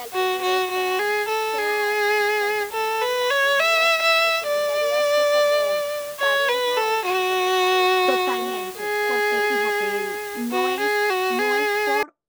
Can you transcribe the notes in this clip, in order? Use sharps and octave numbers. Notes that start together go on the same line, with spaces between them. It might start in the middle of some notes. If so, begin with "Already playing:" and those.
F#4
F#4
F#4
G#4
A4
G#4
A4
B4
C#5
E5
E5
D5
C#5
B4
A4
F#4
G#4
F#4
G#4
F#4
G#4